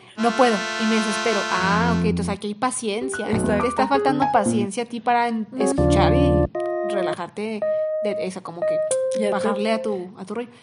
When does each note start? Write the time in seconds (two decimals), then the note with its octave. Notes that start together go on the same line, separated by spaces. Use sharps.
0.18 A3 F4
1.60 F2
3.01 G4
3.13 F#6
3.32 B1
3.44 E2
3.60 D6
3.78 A#5
3.94 G#4
4.08 D3
4.22 G#5
4.34 C5
4.46 A#2
5.60 F#4 G#4 C#5
5.78 D#2 C#3 F3 D4 F4 D5
6.55 F4 D#5
7.62 D#5
8.62 D#5
8.91 C5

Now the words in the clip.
No puedo y me desespero. Ah, ok, entonces aquí hay paciencia. Aquí te está faltando paciencia a ti para escuchar y relajarte de esa, como que bajarle a tu, a tu rollo.